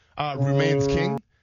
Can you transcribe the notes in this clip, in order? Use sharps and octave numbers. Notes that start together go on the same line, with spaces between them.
C#3